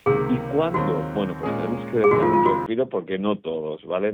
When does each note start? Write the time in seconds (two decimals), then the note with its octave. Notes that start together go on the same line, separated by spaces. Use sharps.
0.06 C#2 C3 D#3 A#3 G#4
0.74 D#2 D#3 F#3 C4 F4 F#4
1.43 A#2 G#3 C#4 G#4
2.04 G#4
2.11 F#1 F2 D#3 G#3 C4 F#4
2.22 F4
2.34 F4
2.46 F#4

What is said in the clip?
¿Y cuándo? Bueno, pues tenemos que dar un respiro porque no todos, ¿vale?